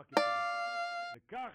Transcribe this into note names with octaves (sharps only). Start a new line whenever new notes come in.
D5 F5